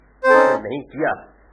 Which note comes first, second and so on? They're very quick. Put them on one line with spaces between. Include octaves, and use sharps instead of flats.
C5 C4 A4 D#4 C#4